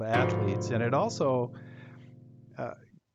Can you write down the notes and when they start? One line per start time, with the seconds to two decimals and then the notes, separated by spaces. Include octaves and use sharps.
0.14 G#2 B2 D3 F3